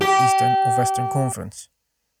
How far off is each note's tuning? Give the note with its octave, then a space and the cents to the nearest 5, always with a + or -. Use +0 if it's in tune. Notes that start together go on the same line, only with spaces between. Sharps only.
G4 -25